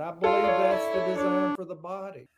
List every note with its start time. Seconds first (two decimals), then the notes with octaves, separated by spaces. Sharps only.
0.24 F4 A4
0.44 D5
0.48 C#5
0.70 E4 D5
0.94 C#5
1.17 D4 C#5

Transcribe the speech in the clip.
I believe that's the design for the body.